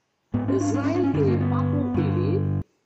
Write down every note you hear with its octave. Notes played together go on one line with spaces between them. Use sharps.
G#2 B3
C#4
D4
D4
C#4
D4
C#4
G2 D3 D4
A#3
B3
G2 D3